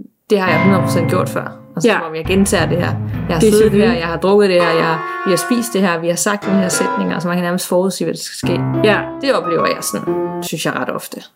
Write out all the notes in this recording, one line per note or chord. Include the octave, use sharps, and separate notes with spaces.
C2 A2 C#3 C5 E5 B5
G#1 D#2
A#2 C#3 E3 D4
G#2
B1 E3 B3
C#2 D3
F4 F#4 A4 C6 D#6
A2 D#3 E3 G3 A3
C4 A#4 B4 C#5
C2
E4
D#6
C#6
F3